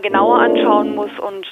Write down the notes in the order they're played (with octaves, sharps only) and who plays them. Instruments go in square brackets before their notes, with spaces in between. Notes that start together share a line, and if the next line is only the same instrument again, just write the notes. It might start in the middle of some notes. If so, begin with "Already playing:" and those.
[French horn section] G#2 A3 A#3 C#4 D4 F4